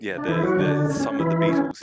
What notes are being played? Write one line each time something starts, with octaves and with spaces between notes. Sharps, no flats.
D4
E3 E4
F#3 F#4
D3 D4
C#4
E3 E4
C#4